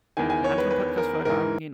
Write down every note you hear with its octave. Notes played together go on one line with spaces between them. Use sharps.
E2 D#3 G#5
G#5
C#5
B4
B4
A#4
G#2 E3 A#4